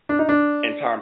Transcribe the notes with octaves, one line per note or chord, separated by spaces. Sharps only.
D4
D#4
D4